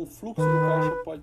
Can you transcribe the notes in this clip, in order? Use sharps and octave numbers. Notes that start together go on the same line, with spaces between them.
D#3 B4